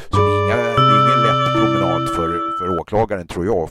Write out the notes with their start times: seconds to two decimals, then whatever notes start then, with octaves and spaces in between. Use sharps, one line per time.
0.13 G2 G#4 D5 B5 D6
0.77 C3 E6
1.55 E4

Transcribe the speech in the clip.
Så det är, inga, det är ingen lätt promenad för, för åklagaren tror jag att